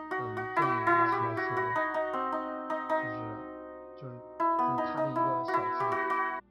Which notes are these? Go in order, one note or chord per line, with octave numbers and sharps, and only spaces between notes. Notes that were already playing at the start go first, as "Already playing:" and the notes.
Already playing: D#4
F#4
F#4
E4
F#4
E4
G4
F#4
F#4
D#4
D#4
C4
D#4
D#4
D#4
E4
B3
D#4
D#4
E4
F#4
E4
G4
F#4
F#4